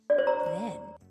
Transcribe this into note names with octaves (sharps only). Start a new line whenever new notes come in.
D5
C5
A#5